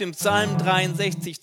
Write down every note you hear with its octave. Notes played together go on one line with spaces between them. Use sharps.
F3
G#2
F#3
D3
E3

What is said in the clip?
im Psalm 63,